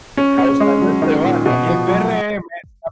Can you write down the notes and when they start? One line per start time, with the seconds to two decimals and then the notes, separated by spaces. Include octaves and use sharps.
0.17 C#4
0.38 C#4
0.60 G#3
0.82 F#3
1.02 D#3
1.24 A#2
1.46 B2
1.67 F3
1.88 F#3